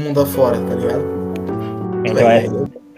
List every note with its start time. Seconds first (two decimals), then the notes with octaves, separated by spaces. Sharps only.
0.17 F#2
0.34 B4
0.44 A4
0.50 F#3 B4
0.67 B4
0.82 F#2 A4
1.15 F#3
1.49 A2 G4
1.81 F#3
1.92 F#4
2.14 A2
2.47 F#3